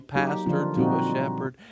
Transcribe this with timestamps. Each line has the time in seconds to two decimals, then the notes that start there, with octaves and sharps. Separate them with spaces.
0.15 F#3 A#3 D#4 G4
0.46 D3 F3 A#3 D4 F4
0.77 A#2 G3 C4 D#4 F#4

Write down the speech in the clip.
pastor, to a shepherd,